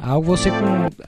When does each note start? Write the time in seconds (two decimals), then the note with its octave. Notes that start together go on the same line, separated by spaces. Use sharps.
0.25 A2 F3 A3 C4 D5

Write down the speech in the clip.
Algo você com